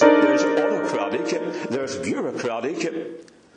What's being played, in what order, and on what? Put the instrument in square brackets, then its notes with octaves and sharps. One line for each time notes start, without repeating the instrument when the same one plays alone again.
[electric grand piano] D4 D#4 A#4 C5 D5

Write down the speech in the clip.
there's autocratic, there's bureaucratic,